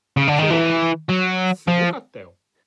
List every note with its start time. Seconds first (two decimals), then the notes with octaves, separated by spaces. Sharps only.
0.17 C#3
0.28 D3
0.39 D#3
0.50 E3
1.10 F#3
1.68 F3